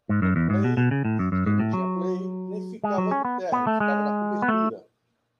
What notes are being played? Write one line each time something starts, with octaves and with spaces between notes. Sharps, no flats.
G#2
F#2
E2
G#2
B2
B2
C#3
A2
F#2
F#2
G#2
A2
F#3
G#3
F#3
C#4
B3
B3
A3
G#3
B3
A3